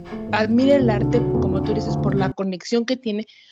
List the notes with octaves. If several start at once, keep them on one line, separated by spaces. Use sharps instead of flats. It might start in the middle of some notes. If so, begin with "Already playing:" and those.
Already playing: F3
A3
G#2
A#2
F#3
C2
D3
F#3
F2
D3
F3
D2
C3